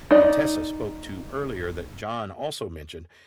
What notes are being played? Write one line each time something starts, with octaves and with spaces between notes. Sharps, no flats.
D#4 D5